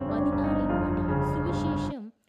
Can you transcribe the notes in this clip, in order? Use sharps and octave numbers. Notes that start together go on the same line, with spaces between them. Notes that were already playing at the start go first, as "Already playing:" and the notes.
Already playing: G1 F2 C#3 C4 C#4
D4
C#4
G1
D#4
F2 F4
C#3
G1